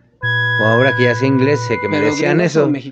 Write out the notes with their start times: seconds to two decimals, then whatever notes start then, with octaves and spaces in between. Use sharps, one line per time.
0.23 A#2 B4 G#6
1.70 C7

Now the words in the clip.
O ahora que ya sé inglés, sé que me decían eso.